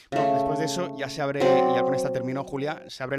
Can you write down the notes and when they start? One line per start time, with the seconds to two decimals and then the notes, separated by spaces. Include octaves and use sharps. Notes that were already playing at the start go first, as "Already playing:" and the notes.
0.12 C#3 A3
1.40 F#3 C4 D5